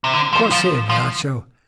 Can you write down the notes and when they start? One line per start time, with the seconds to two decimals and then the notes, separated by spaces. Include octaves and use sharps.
0.04 C3
0.14 D3
0.33 F3
0.52 F3
0.90 F3